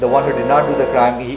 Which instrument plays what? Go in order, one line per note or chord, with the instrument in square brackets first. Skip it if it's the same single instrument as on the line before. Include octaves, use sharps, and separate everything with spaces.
[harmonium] F3 A3 A#4 C#5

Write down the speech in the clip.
the one who did not do the crime, he,